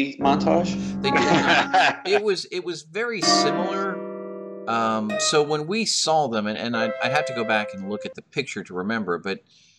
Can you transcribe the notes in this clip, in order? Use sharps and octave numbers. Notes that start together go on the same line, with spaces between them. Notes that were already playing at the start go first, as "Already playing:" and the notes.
F#1 C2
C#4
E3 G3 D4 D#4 F4
D#5
C5 E5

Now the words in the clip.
montage? They did not. it was it was very similar. Um, so when we saw them, and, and I'd, I'd have to go back and look at the picture to remember, but